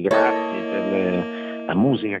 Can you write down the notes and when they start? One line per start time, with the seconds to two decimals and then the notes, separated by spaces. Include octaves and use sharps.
0.11 A#3 E4 A4 C#5 D#5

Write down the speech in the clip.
grazie per le, la musica